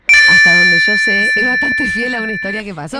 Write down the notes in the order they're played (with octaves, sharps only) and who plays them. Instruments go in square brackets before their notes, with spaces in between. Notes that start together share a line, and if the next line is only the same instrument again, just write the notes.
[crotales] A6 D7